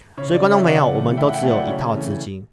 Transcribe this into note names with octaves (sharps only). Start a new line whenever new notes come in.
C#3 C#5
D5
F#3 C#4
C#5 E5
C#3 D5 F#5
E3 A3
A2 E5 G5
F#5
E5 G5
F#3 A3 C#4
D5 F#5
C#3 C#5
E3 A3 C#4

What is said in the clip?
所以观众朋友，我们都只有一套资金。